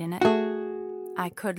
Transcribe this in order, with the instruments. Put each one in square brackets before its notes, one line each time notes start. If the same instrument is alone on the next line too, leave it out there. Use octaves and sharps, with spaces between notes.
[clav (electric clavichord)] A3 F#5 [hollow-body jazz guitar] F#4 G#4